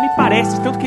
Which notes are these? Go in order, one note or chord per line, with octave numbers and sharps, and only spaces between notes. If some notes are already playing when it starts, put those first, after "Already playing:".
Already playing: F#5 A5
A2 E3 G3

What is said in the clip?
me parece, tanto que